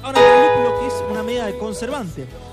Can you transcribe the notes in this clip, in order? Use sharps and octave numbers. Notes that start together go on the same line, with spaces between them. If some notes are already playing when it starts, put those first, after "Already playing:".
G#4 B4 D#5 A#5